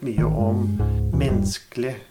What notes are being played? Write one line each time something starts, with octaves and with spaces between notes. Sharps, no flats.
A1 D#3
G2 G#3
C#2 G#2
D2 B2 E3
D#1 G2 G3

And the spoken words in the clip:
mye om mänsklig